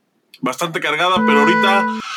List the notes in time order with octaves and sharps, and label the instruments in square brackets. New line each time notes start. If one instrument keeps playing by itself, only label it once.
[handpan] A3 [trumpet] B4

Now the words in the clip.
bastante cargada, pero ahorita,